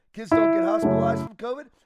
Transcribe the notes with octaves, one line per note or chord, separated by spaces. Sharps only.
E4
F#2 C#3 F#3 A3